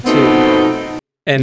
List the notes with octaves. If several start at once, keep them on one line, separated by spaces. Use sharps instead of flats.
B2 F3 A3 B3 C4 D#4